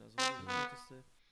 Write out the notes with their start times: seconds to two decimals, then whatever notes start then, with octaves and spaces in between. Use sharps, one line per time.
0.18 C4
0.48 B3